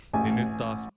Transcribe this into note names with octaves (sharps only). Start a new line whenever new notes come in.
A1 G#5